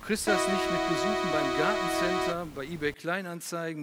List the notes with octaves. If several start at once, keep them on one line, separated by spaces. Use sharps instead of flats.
E4 F#4 D#5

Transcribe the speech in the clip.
kriegst das nicht mit Besuchen beim Gartencenter, bei eBay Kleinanzeigen,